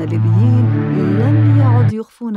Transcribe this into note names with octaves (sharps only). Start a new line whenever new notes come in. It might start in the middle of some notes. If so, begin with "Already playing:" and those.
Already playing: A2
D3